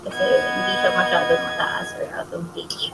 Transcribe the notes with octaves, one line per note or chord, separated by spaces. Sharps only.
B3 D#5 G#6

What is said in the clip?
Kasi hindi siya masyadong mataas or out of reach.